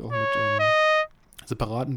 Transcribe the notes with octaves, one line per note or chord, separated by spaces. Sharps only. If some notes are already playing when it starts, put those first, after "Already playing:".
C#5
D#5